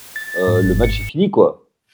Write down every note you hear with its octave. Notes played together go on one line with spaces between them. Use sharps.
A6
G#2
G1
C#7